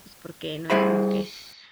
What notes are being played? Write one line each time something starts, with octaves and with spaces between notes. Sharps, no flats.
G3 E4 G#4 C5 E5 B5